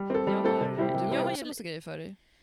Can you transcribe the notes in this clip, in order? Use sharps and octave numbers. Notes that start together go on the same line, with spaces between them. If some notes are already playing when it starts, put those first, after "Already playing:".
Already playing: G3
C4 A4
G3
C4 A4
C3
G3 E4 G4 C5
C3
G3 E4 G4 C5